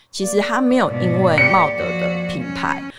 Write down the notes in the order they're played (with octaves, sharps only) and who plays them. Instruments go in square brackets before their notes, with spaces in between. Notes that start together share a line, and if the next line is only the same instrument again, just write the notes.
[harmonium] A#3 D5
[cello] G#2 B2
[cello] G4 [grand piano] C#7
[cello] F2 F#4
C#4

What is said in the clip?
其实它没有因为茂德的品牌